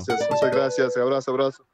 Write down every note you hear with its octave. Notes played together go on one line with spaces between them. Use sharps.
F#5
D5
A5
D#5
B4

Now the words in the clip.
gracias, muchas gracias. Abrazo, abrazo.